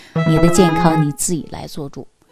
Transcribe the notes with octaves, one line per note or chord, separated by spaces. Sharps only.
E3 E5
E3
E3
F3
E3 G#4
E3
F3
E3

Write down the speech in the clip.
你的健康你自己来做主。